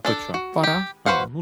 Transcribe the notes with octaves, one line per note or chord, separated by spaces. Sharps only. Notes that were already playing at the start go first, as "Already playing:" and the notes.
D4 A4 D5
F#4
G4
F#4 B4 C5 F5 F#5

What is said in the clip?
то что? пора. А, ну